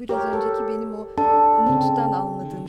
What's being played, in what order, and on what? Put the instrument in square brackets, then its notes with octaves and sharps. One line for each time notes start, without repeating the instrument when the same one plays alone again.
[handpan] G4 A#4 C#5
A4
[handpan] D4 A4 [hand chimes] A5
[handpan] C#3 C4